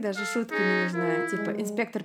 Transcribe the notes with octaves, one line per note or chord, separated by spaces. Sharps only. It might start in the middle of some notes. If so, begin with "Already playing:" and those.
A4 F5
C#4 D#4 G#4
E4 F4 A#4
G3 G#3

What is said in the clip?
даже шутка не нужна. Типа инспектор